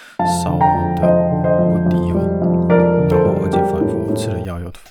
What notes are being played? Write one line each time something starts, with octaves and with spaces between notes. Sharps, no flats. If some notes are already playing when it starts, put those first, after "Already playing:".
F2 F5 A5
D3
G5 A#5
F2
F2 C5 D#5
D3
C5 D#5
F2
F2
G3
F2
F2 A#4 D5
D3
A4 C5
G3
G3 G4 A#4
A2
A2